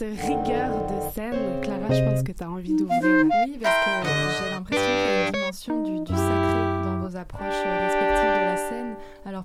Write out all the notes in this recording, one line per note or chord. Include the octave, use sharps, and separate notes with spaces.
F2 D3 D#3
C#3 C4 C5 C#5
C3 G#4 C5 D#5
D#4
B3 F5
D#4 C5
F5
E4 A#4 G5 C6
D3 D#5 F#5
D4 G4 B4
C#5
D#4
F#2 E4 G4
D4 G4